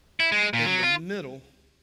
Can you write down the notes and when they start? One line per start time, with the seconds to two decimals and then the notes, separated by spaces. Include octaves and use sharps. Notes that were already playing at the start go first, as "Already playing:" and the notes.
0.20 E4
0.32 G#3
0.53 A#2
0.66 F#3
0.83 F4